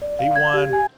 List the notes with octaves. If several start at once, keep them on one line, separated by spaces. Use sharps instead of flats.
D5
F5
G#6
G4
G#5